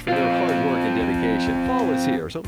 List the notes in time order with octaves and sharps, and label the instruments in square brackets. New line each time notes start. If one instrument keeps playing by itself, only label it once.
[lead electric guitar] C4 F4